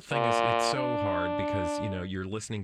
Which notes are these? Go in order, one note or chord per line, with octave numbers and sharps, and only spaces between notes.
A#2
D4